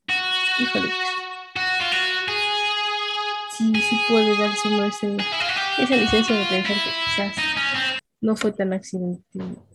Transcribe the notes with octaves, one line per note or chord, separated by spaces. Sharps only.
F#4
F#4
F4
F#4
G#4
G#4
G#4
E4
F4
F#4
G4
F#4
F4
E4
D#4
C#4
C4